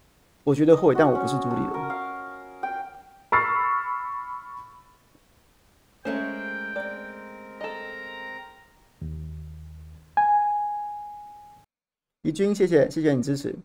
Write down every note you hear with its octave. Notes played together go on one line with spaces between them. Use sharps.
D#5
F#4
C#4
A5
A#4
F5
G5
B5 C#6 E6 F6 A6 C7
G#3 A3 C#4 A#4 C5 C#5 G5
C4 A#4 D5
A4 D#5 A#5
D#2
G#5